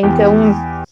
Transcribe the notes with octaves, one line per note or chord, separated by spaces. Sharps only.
E2 G4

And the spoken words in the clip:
Então,